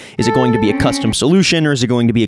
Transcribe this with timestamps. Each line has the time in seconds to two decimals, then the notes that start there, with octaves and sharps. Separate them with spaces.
0.20 A4
0.65 C4 C#4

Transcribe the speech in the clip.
Is it going to be a custom solution or is it going to be a